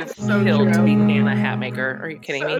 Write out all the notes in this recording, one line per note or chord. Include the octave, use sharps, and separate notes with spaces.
B2 G#3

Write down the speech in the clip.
have So killed to true. be Nana Hatmaker. Are you kidding so me?